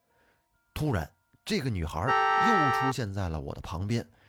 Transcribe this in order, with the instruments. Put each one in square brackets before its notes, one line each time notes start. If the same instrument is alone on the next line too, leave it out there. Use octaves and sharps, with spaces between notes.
[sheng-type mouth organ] G4 A4 A#5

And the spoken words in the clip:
突然，这个女孩又出现在了我的旁边，